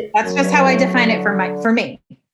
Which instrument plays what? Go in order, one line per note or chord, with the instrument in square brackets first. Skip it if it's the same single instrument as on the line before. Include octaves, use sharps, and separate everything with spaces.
[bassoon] F#2 [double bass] F#3
[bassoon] G2
A2
D3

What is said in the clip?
that's just how I define it for my for me.